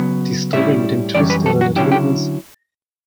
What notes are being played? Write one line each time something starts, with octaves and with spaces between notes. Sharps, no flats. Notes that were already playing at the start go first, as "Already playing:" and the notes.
Already playing: C#3 F#3 B3
A2 G3 C#4 E4 E5
F#2 E3 G3 C#4 D5
B4
A4
F#4
D3 F#3 C#4 E4 G4
G4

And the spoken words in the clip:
die Story mit dem Twist, der dann da drin ist,